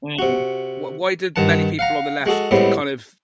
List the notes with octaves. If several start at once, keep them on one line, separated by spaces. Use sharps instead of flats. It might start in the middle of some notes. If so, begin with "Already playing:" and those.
C3 F#4
G2 D#3 F#5 A5
F5 F#5 A#5
G#3 F#4 G#4 A4
A2 G3 G#3 B3 C4